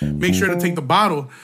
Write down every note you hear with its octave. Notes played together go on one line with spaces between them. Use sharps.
D2
F#2
F3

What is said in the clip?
make sure to take the bottle.